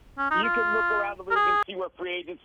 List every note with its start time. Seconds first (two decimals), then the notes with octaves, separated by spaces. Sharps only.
0.18 C#4
0.31 D#4
0.43 F4
1.31 A#4
1.35 G#4